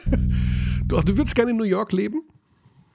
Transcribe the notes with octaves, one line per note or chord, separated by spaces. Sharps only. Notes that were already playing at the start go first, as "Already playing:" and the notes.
E1 B1